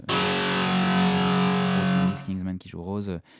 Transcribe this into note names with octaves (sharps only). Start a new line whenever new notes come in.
C#3 F#3